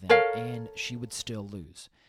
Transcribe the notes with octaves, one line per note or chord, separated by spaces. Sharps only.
A4 A#4 C#5 F5